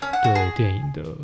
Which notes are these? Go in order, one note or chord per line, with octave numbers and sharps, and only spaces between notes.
C#4
F#5
F#4
G#4